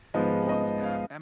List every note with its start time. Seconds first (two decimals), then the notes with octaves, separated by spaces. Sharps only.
0.14 G#2 F3 G#3 B3 D#5
0.49 D#5
0.83 F5